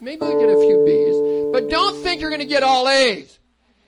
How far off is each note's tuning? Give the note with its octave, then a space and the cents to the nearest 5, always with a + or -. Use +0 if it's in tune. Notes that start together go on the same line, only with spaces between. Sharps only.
D3 -5